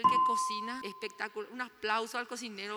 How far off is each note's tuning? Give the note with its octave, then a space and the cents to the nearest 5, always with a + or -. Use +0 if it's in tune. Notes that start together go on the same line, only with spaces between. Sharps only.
C6 -25